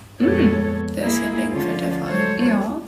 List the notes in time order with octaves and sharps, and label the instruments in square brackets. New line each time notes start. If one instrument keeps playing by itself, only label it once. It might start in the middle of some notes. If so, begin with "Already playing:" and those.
[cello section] F2 A#2 G#3 B3 A4 C#5
A#3 E4 G#4
D3 F3 C#4 F4
F#3 G#3 A4 C5 C#5